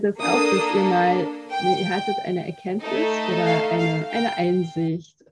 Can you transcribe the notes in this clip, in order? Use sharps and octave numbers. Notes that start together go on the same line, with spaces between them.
A#3 D4 A4 D#6
G5
A3 D#4 A4
F5
F5
G5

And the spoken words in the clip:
das auch, dass ihr mal, ne, ihr hattet eine Erkenntnis oder eine, eine Einsicht,